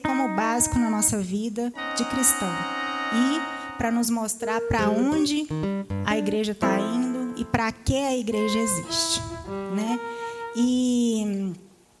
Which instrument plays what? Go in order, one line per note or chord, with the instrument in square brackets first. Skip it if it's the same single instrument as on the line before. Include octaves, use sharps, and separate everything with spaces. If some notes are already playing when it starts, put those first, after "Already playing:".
[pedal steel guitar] D#4
[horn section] C4 C#4 D#4 D#5 F#5 A#5
[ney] A#4
[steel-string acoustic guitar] G3 G#3 [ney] C5
[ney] G4 [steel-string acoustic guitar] C#5
[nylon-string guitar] D#3
G3
G2
D4
[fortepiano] F3 C4 E4 A4
[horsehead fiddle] C5
E4
G3
A#4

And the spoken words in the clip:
como básico na nossa vida de cristão. E para nos mostrar para onde a igreja está indo e para que a igreja existe. Né? E